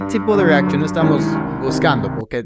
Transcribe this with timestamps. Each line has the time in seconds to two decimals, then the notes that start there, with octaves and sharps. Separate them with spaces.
0.01 G2
0.34 D3 F#3
0.67 G2
1.01 D#3 G#3 C#4 E4
1.35 C2
1.68 C3 D#3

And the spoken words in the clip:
tipo de reacción estamos buscando? Porque